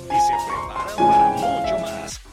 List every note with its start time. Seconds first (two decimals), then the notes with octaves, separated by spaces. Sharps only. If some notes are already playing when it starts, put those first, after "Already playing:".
Already playing: C3 F3 C4
0.10 G#5
0.33 A#5
0.50 C#6
0.54 C6
0.76 C6
0.98 C3 E3 G#3 C#4 G#5
1.11 G#5
1.19 G5
1.42 F5
1.64 E5